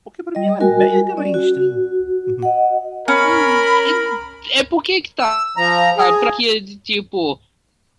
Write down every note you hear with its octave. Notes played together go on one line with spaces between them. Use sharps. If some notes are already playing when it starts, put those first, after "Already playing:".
G3 D#5
G3 F#4 A#4 G#5
C#4 D5
F#4
D#5 F#5
C#4 A#4 B5
E6
F3 A#5
G#4